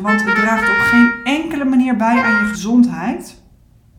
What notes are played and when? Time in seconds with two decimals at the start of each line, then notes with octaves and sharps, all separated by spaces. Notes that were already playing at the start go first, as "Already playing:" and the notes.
0.08 A4
0.28 A#4
0.36 A4
0.56 A4
0.62 A#4
2.15 C5
2.23 A#4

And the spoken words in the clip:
Want het draagt op geen enkele manier bij aan je gezondheid.